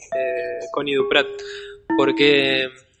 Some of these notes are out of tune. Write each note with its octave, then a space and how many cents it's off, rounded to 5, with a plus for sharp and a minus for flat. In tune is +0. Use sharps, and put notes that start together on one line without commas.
E5 +20
G#4 -40
E4 -25